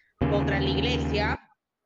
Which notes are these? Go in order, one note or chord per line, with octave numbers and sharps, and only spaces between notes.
D#2 C#3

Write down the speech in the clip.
contra la iglesia,